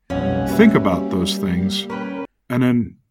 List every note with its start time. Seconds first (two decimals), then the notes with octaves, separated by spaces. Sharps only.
0.10 B1 F2 G3 A#3 C#4 G4 F#5
0.49 F#4 B4 E5
1.90 C#4 A#4 B4 G5